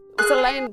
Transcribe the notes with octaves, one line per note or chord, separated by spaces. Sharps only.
G#4 F#6
G#4